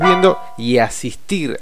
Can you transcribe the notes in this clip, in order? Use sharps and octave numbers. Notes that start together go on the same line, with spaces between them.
F5 F#5 B5 D6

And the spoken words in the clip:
viviendo y asistir